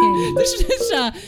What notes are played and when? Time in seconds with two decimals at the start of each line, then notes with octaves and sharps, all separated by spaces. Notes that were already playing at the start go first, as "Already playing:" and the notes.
Already playing: F4
0.36 C5
0.80 A#4